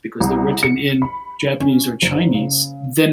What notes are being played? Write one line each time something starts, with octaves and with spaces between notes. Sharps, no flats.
C2
C#7
B5
C#4
F#1
C#3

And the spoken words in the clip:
because they're written in Japanese or Chinese, then